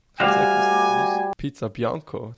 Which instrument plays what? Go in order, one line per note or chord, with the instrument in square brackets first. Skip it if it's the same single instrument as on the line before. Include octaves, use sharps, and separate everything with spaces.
[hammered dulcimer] G3 [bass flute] A3 [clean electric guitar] F#4 C5 F5 [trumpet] G#5